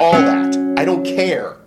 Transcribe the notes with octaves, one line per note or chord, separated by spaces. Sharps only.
F#3 C#4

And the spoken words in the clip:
all that. I don't care.